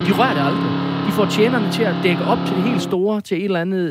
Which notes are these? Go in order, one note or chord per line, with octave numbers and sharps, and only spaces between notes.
C#3 F3